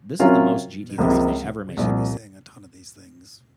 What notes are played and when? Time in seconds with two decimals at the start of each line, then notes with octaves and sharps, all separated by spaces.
0.19 C3 F#3 C#4 F4 A#4
0.98 C#2 C3 F3 A#3
1.77 C2 A#2 F3